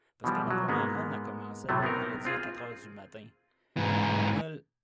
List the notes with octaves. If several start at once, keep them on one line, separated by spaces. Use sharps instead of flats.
B2 E3 F3 G3
F#3
G#2 G#3 A#3 B3
A2 C3 F#3 A3
B3 C4 D#4 A#4
C4 F4 G#4
G#2 E3